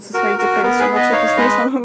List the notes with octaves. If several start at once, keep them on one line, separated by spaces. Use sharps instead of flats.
F#4 A#4
F#4 A#4
B3 A#4
G#4 B4
B3
B4 D#5
D#4 C#5 F5
C#5
G#3 B4 D#5